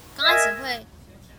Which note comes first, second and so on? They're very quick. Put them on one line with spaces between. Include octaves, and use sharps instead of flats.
D#5 E5 G#5 A#4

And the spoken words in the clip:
刚开始会